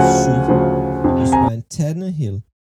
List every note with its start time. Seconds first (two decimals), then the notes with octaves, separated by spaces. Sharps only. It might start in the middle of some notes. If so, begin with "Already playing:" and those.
Already playing: D2 C#3 F3 F#5 G#5
0.48 D2 C#3 F3
1.04 F2 C3 F3
1.32 G#5 A#5